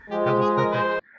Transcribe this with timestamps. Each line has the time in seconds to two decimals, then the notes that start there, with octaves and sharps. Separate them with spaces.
0.10 F3 G#3 G4
0.26 G4
0.41 G#4
0.58 A#4
0.73 G#4 C5